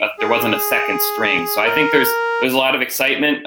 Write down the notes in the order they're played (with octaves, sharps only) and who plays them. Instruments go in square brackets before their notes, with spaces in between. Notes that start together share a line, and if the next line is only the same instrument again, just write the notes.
[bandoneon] G#4
A#4